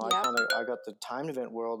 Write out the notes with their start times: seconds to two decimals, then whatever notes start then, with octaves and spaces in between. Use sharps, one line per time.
0.11 D#6
0.24 E6
0.37 F6
0.50 C5 F#6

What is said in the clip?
I kind of I got the timed event world.